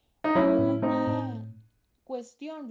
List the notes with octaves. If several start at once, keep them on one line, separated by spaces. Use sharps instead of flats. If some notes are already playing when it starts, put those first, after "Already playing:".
D#4
F#3 C#4 E4
A2
A3 C4 D#4
A2